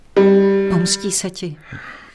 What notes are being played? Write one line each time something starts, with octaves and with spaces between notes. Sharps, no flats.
G3